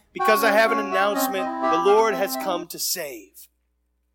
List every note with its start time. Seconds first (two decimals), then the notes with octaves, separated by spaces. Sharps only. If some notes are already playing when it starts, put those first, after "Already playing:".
0.19 F#4 G5
0.36 C#4
0.43 F#5
0.52 F#4
0.67 C#4 F5
0.83 F#4
0.92 E5
0.99 C#4
1.14 C4 D#5
1.30 C4
1.38 D#5
1.46 E4
1.62 G4 E5
1.78 C4
1.87 F5
1.94 C4
2.10 C4 E5
2.25 C4
2.34 E5
2.41 D#4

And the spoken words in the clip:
Because I have an announcement. The Lord has come to save.